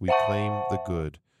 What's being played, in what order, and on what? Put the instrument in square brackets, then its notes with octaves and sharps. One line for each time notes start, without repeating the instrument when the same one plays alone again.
[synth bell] C5 E5 F#5 A5 C#6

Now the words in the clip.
We claim the good,